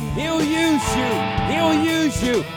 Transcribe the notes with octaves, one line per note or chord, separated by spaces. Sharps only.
A5
G2 A3 A4
E6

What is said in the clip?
He'll use you. He'll use you.